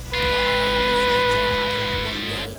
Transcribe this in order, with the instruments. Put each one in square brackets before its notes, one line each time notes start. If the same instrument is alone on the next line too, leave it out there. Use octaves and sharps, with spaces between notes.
[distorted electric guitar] G#2 F4 [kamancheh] B4